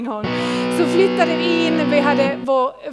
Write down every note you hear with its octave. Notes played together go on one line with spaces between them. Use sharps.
F#3 B3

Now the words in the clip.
gång så flyttade vi in, vi hade vår